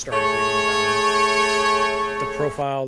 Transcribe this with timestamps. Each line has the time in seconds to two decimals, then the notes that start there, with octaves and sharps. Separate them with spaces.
0.12 A3 G#4 C#5